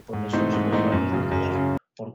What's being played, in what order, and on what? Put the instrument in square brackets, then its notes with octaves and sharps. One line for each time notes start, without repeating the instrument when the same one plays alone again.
[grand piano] G#2
E3 A3 C4 D#4
G#2
E3 A3 C4 D#4
F#2
C#3 F#3
F#2
F#3
C#3